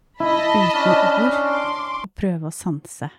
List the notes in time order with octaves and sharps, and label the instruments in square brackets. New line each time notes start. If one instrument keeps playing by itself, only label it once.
[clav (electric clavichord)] E4 [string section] D#5 A5 B5
[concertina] C#4 D4 F6
[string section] C6 D6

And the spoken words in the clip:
uten ord og prøve å sanse.